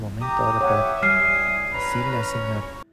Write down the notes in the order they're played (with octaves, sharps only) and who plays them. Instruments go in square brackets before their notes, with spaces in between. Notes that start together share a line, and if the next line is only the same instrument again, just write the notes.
[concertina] G4 D#6 [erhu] A#5
[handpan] C#5 F#5 [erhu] E5
[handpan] G3 [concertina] G#5 D#6 [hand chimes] F6 C7
[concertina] C#4 A#5 [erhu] B4
[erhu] C#5